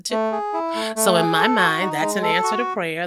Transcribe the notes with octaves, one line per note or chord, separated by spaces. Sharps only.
A3
G#4
E4
A3
A3
G#4
A4
F#4
D#4
G#3
A4
F#4